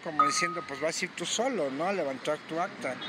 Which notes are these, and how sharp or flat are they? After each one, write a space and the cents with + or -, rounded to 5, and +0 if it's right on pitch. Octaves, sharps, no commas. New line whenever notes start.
D#6 +15